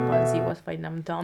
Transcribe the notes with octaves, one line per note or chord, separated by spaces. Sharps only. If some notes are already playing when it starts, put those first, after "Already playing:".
Already playing: B2 A3
E5